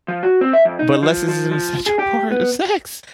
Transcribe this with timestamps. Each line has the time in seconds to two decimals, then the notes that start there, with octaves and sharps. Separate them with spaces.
0.08 F3
0.23 F#4
0.41 C4
0.53 E5
0.65 F2
0.79 D#4
1.03 F3
1.29 F3
1.52 F3
1.86 G#4
1.99 G4
2.31 B3